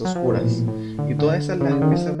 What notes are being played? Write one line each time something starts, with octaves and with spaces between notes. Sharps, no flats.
F#3
F3
B2
A2
A#2
A2
D3
D3
C#3
D3
D#3
F3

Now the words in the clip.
oscuras. Y todas esas las empezaron